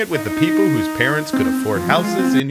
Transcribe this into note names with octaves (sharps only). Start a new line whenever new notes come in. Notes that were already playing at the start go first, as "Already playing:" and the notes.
D#4
D#4
D#4
C4
F3
G#3
F4
C4